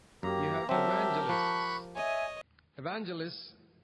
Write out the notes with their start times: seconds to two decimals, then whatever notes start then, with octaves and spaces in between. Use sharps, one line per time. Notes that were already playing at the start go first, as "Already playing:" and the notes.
0.23 F#2 A#3 G4 A#5
0.69 F#3 C4 G4 A#4 E5 A5
1.29 F3 B5 C#6 F#6
1.96 C#5 D#5 E5 G#5